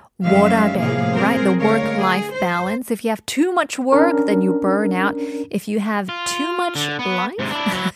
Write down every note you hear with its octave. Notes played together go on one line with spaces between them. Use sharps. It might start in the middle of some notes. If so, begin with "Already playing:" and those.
F#2 D#3 G3 G#3 E5 F5
A2 C3 F3 A#3 G#4 F5
C4 G#4 A#4 C5
D3 G#3 A3 A#4 C#5 F5
G#4
C5
C#4 D4 A#4
F4
D3
B3
G#2 C3
D4 E4
F#3 E4